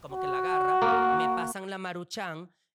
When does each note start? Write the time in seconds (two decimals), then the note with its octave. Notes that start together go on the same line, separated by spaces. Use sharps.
0.12 F#4
0.82 A#3